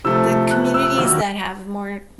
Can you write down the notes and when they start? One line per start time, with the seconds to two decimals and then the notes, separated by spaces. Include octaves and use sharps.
0.04 C3 F3 A3 E6
0.51 F#6
0.74 E6
0.97 D#3 F#3 A#3 E6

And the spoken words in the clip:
the communities that have more